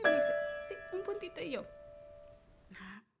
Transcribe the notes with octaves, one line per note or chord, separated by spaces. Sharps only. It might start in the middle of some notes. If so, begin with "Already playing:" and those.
D5 E5 G#6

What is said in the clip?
Y me dice, sí, un puntito. Y yo, ah,